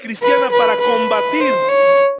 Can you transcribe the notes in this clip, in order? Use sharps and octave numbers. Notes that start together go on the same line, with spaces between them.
B4
B4
B4
C5
C#5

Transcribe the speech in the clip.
cristiana para combatir